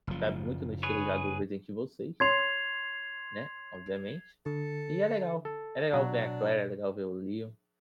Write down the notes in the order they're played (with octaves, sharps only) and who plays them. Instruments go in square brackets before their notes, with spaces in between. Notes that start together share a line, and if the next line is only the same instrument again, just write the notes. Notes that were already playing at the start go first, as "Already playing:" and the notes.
[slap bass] F#1 F3
[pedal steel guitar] G#4 B4 C#5
[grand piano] C#5 C6 [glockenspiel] G#6 C7 F7
[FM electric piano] D3 [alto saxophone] A4
[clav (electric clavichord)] A4
[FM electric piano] B2 [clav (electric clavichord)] F#3 [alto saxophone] D4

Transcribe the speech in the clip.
tá muito no estilo já do Resident Evil 6, né? Obviamente. E é legal. É legal ver a Claire, é legal ver o Leon.